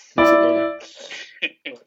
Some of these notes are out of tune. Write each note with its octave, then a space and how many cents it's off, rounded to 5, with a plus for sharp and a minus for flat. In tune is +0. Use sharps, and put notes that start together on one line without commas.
E4 +0 D5 +0